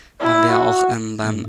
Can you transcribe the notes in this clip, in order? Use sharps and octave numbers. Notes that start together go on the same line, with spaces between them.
E4
F#4